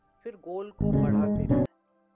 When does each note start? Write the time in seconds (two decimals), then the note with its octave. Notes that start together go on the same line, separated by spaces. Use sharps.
0.81 G#1
0.93 D2 C#3 G#3 D4
1.08 G#2
1.23 G#3
1.35 F1
1.49 F#1 B2 C#4 D4